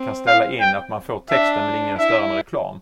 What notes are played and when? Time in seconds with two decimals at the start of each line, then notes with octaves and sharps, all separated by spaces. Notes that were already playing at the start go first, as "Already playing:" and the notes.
Already playing: C4
0.27 F5
0.61 G5
1.30 D4 E5
1.99 E4 E5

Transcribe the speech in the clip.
kan ställa in att man får texten men ingen störande reklam.